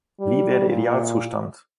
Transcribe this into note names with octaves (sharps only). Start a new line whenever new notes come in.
G3
A#2